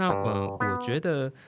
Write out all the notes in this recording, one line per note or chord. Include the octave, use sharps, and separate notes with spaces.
G2
B3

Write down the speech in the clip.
那我我觉得